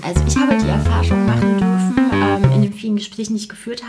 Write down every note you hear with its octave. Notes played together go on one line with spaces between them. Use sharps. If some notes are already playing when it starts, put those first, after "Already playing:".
D2
C4
A3
D2
E2
G3
A#2
G3
F#3
C4
G2
C3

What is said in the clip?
Also ich habe die Erfahrung machen dürfen, ähm, in den vielen Gesprächen, die ich geführt